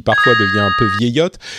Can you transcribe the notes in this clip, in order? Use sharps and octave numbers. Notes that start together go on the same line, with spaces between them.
G#6
D#6
A#6